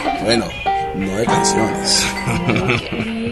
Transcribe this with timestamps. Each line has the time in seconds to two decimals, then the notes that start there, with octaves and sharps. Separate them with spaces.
0.05 F#4 F5 G5
0.66 G4 A#4 G5
1.27 G3 B3 E4 G4 A4 A#5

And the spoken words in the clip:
Bueno, no de canciones. A